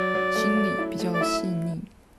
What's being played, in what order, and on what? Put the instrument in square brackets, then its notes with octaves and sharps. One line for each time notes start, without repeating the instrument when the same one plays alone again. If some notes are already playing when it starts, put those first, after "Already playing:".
Already playing: [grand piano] F#3 [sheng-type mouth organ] D5
[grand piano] F#3
A3
A3
E4
A3
[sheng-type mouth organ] D5
[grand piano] E4 [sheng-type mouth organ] E5